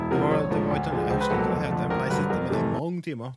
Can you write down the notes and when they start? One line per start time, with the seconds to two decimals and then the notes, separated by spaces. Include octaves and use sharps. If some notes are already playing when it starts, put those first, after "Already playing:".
Already playing: E1 E4
0.11 E2 C3 F3 A#4
0.31 A#1 C#5
0.50 G#2 F3 A3
0.71 D2
0.90 D3 F3 G#3
1.10 C#2 C5
1.21 B4
1.30 B2 F#3 A#3 A4
1.41 A4
1.50 F2
1.70 D3 F3 A3
1.90 G#1 A#4
2.10 G2 D3 F#3 B4
2.30 F2 A#4
2.50 C3 E3 A3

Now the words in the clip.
Det var, det var et annet, Jeg husker ikke hva det heter, men jeg sitter med det i mange timer.